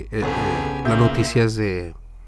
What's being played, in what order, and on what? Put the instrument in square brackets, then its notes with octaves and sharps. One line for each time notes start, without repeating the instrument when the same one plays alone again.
[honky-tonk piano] G1 F2 [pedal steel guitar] C#3 B3 [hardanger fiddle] G4 G#5
[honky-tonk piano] A#2 E5 G6 [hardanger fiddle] A#3